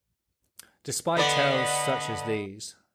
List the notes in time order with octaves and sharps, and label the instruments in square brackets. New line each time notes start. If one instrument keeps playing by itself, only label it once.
[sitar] D3 B3 D5 [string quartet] D#5 F#5 B5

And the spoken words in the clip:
Despite tales such as these,